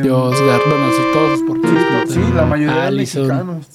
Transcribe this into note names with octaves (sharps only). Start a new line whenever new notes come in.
G#4 C5 D5
E4
F3 A#3
G4 A#4
F2 B2